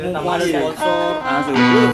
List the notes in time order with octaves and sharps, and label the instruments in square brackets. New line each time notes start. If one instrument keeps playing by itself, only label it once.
[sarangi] D#4
C4
[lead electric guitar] B2 [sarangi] B4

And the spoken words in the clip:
mumpung ada sponsor. langsung lu